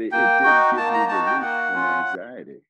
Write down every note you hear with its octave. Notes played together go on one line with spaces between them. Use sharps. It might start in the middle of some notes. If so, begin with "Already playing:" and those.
A#3 G5
D#4 F#4
A#3 A5
A#5
D#4 F#4 A5
G5
A#3 F#5
C#4 F4